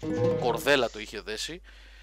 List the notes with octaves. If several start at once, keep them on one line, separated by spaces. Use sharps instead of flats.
D#3
B3
A#2
F3
D#3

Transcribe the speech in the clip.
κορδέλα το είχε δέσει